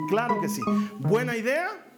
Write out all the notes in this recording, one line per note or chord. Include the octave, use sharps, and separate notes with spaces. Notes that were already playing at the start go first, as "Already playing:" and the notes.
Already playing: D#3 B5
G#3 B5
D#6
G#3 C#6
D#3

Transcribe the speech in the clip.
Claro que sí. Buena idea,